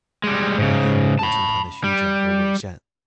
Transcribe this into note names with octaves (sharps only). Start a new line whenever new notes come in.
G3 G#3
G#2 C#3
A5 B5
G3